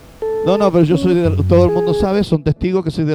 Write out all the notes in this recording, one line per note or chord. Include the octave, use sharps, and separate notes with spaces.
A4
C#4
F#2
G#4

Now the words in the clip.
No, no, pero yo soy de, todo el mundo sabe, son testigos que soy de